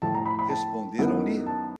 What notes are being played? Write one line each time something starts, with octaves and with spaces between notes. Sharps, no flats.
A2 F3 A3 A5
A#5
B5
B5
A5
F#2 D#3 F#3 B3 E4
A5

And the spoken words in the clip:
Responderam-lhe: